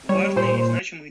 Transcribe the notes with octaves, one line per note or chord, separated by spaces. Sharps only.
G3 C#5
A#2 C5